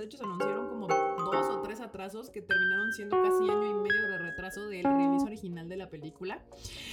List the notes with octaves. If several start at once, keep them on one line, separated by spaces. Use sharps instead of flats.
C6
D4 G4 B4 C#5
D#4 G4 A#4 C5 G5 C#6
C6 D#6
D4 E4 G4 C5 E6
G6
F#4
G#4
G#6
C#4